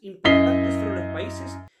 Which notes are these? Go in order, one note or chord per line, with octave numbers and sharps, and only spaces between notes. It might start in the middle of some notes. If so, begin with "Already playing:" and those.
F#2 E4 D#5 B6 C7 G7